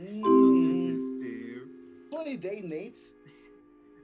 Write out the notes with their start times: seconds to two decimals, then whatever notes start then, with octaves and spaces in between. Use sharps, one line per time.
0.23 C4 E4 G4 C6